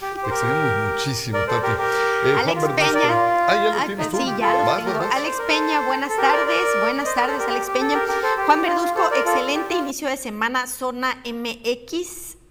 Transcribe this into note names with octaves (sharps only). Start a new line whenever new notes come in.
G4
G4
C5
G4 A#4
A#4 D5
A4 C5
G4 A#4
G4 A#4
F4
G4
G4 A#4
A#4 D5
F4
D#4
F4
G4
F4 A4
G4 A#4
A4 C5
D5
C5
A#4
A4 C5
A4
G4 A#4
C5
A#4 D5
A#4 D5
C5 D#5
A#4 D5
A4 C5
G4 A#4
G4
G4
A4
G4 A#4
G4 A#4
A4 C5
G4
G4
F4
F4
A4 C5
A#4 D5
F4 A4
G4
F4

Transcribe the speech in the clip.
Te extrañamos muchísimo, Tati. Eh, Alex Peña. Ah, ya lo tienes tú. Sí, ya lo tengo. Alex Peña, buenas tardes. Buenas tardes, Alex Peña. Juan Verduzco, excelente inicio de semana, zona MX.